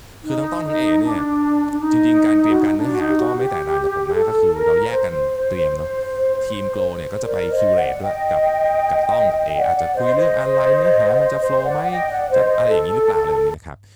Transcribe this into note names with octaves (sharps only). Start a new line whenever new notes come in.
D#4
D#4
D4
D4
D#4
F#4
D#4
D4
F#4
D#4
G4
F#4
G4
A4
A#4
C5
A#4 D5
C5 D#5
D5 F#5
D#5 G5
D5 F#5
D5 F#5
C5 D#5
C5 D#5
F#5
C5 D#5
C5 D#5
D5 F#5
F#5
D#5 G5
D5 F#5
C5 D#5
C5 D#5
A4